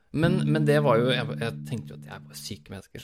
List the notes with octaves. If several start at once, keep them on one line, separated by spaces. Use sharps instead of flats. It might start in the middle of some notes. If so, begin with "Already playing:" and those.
D3 A3